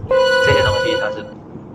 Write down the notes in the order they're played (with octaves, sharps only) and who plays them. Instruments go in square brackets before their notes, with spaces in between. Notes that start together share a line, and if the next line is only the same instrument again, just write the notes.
[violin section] B4 F#6 [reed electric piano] C5